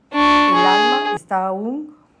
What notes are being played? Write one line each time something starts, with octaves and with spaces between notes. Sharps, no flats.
D4 C#6
G#4